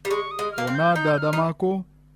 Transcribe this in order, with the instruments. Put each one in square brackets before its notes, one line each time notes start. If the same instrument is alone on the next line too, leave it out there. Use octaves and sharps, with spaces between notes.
[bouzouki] G3
[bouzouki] G#3 [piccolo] C#6
[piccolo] D#6
[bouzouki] G#3
[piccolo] F6
[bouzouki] A#3
C4
[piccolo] G6
[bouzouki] D#4 [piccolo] G6
[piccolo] F6
[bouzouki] D#4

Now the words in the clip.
To na dada maako